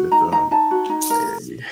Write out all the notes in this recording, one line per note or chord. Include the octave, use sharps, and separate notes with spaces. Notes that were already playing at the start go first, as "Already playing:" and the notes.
Already playing: F#4
D#4 A#5
D#4 A#5
D#4 A5
F#4
D#4
A#4